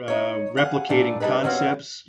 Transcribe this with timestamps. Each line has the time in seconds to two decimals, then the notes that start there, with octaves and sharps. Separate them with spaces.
0.08 D#4 C#5
0.57 G#4 F5 F#5
0.89 A#2 A3 D4
1.20 G3 D4 D#4 G#4 B4
1.43 E2 C4 C#4 F#4 F5